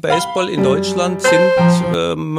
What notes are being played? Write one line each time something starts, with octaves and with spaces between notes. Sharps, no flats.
F5 B5 G7
F#2 G3
C5 A5 G6
F3 G5 A#5